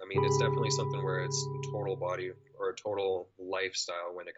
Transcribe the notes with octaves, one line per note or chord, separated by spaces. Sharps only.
G#2 C#3 G4 G#4 B5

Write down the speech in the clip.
I mean, it's definitely something where it's total body or a total lifestyle when it